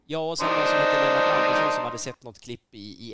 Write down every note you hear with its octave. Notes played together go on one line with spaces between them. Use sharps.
D4 D#4 C5